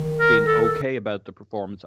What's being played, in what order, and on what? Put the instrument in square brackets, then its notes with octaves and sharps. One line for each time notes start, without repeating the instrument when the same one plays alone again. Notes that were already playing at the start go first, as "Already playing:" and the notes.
Already playing: [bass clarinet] D#3
[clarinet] A#4
A4